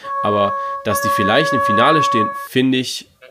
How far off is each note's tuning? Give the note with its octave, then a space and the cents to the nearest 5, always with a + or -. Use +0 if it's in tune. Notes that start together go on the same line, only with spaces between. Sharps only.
C#5 -5
C#5 +15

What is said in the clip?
Aber dass die vielleicht im Finale stehen, finde ich